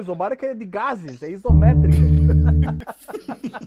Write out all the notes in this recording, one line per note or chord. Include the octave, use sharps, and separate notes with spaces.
D#2 D3